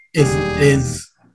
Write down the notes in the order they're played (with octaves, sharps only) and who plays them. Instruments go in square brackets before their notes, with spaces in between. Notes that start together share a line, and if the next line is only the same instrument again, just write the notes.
[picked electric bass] E1 D#2 [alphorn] G3 [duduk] G4 [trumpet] G#4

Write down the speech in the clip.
is, is,